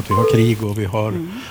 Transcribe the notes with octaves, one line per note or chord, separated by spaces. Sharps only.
C6
B4
A4